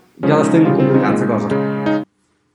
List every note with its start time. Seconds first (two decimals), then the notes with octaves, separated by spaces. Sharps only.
0.23 C#3 F3 G#3 C#4
0.44 D#4
0.65 C#3 G3 F4
0.80 C4
0.94 D#4
1.08 A#2 G#3
1.51 C#3 G#3
1.86 D#4